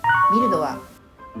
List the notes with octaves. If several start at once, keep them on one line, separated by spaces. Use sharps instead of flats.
A#5
F#6
C#6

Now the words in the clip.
見るのは